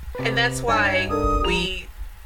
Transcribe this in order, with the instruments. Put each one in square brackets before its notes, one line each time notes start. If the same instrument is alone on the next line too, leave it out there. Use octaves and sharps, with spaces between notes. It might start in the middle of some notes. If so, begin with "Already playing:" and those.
[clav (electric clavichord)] C3 B4
[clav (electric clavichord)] G2 D#4 [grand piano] C#5 G#5 [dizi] G#6
[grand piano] D4 A4 A#4 [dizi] D#6
[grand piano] F3 F7 [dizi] A#5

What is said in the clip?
And that's why we,